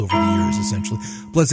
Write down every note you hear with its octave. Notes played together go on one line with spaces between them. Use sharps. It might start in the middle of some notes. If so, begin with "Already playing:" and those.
G#3 E4 A#5 B5